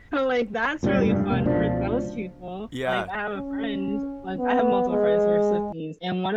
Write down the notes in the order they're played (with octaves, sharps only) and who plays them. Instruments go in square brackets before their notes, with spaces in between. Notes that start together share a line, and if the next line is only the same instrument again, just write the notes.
[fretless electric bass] C#2 A#2 F#3 G3
F1 G2
F1 C3 A#3
C#2 B2 F3 D4
[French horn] C#4
B3
G#3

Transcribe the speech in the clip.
So like that's really fun for those people. Yeah. Like I have a friend, like I have multiple friends who are Swifties, and one